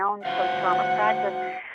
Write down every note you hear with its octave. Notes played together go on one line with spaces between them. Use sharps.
F#4 C5 F5 F#5